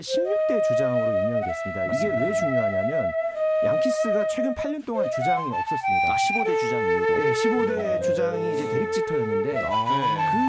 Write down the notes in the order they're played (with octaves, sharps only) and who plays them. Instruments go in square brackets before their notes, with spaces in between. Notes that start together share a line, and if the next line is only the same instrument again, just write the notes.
[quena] C5
D#5
F#5
E5
D#5
C5
D#5
E5
F#5
C6
A5
A5
G5
A4
B4
E5
D#5
C5
B4
A4
E5
B5
B5
B5
A5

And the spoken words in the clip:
16대 주장으로 임명이 됐습니다. 맞습니다. 이게 왜 중요하냐면 양키스가 최근 8년 동안 주장이 없었습니다. 아 15대 주장 이후로. 네, 15대 오. 주장이 이제 데릭 지터였는데 아. 네. 그